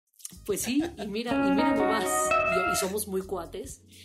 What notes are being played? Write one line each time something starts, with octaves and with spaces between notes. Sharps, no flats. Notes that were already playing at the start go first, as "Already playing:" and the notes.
C#4
D#4
F#4
D#5
E5
F5